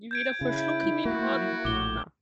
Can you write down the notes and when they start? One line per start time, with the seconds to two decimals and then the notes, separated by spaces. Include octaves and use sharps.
0.11 G6 G#6 D7
0.41 C#3 E4
1.05 A#3 F#4
1.65 A#1 A2 D6 G7